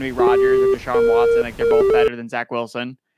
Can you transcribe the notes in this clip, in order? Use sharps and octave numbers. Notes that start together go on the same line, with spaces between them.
F#4
G4
A#4
A#4
A4
G4
A4